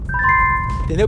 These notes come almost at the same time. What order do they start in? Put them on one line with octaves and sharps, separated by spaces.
G6 B5 A6 C6 C7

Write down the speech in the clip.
Entendeu?